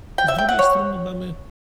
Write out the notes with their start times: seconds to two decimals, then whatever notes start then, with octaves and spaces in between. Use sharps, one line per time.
0.18 G5
0.28 E5
0.38 G5
0.49 F#5
0.59 C#5